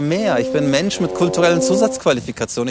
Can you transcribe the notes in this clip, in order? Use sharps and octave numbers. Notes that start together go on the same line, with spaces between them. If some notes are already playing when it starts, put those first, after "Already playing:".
C4
F#2
C4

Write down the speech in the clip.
mehr. Ich bin Mensch mit kulturellen Zusatzqualifikationen.